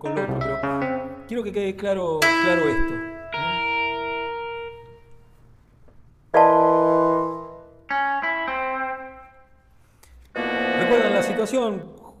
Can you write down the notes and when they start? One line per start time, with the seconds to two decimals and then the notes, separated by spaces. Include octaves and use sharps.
0.06 D#4
0.17 G3
0.28 C2
0.41 E5
0.63 C#3
0.82 C4
2.22 E4
3.34 A#4
6.34 E3 A#4 D5 D#5 F5 A5 C6
7.91 C#4
8.23 E4
8.48 C4
10.36 C2 B2 F3 A#3 B3 F#4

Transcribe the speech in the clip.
lo otro, pero quiero que quede claro, claro esto. ¿Recuerdan la situación?